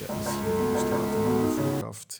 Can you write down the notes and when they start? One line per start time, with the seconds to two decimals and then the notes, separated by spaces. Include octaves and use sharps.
0.09 C#2
0.26 C#2
0.43 A3
0.59 B2
0.75 C#2
0.92 C#2
1.08 A3
1.25 B2
1.41 D#4
1.57 C#3